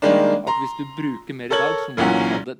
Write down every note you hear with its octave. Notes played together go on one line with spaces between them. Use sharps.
D#3 G3 G#3 A#3 D4
A#5 C6
A4 A#4 C#5 G#6 F#7
B1 A#2 E3 F#3 C#4 F#5